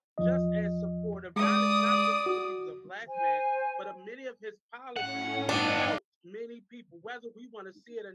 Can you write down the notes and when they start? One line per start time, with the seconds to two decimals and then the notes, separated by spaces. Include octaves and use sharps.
0.18 E2 F3 D#5
1.36 G#3 D5 D#6
2.26 F#4
3.08 C5 G#5
4.96 A2 C#4 F#5
5.49 G2 B3 D4 D#4 D#5 F5